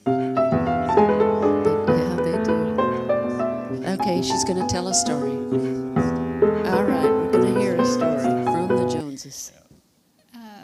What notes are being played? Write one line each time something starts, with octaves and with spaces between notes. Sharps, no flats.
C3 F5
E5
E2
F5
A5
G#3 G#5
B4
A4
D4 G#4
A4
E2 B4
B4
A3
B4
B2 C5
D5
B2
E5
C3
G#5
C3
A5
B3 G#5
F5
B3
G#4
C3
E2
G#3 A4
B4
C4
A4
B2 A4
B4
B3 C5
E5
B2 F5
G#5
B2 B4